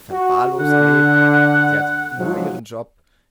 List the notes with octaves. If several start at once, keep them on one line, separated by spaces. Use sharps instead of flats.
F#4
D3 F#5
G#2 F3 F#3